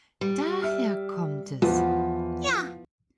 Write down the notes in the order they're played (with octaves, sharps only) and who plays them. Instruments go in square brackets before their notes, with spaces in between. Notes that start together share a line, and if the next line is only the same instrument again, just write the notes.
[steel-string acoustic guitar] G3
[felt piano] E5 F6
[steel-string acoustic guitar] E2 [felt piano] F3 B3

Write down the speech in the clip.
daher kommt es. Ja,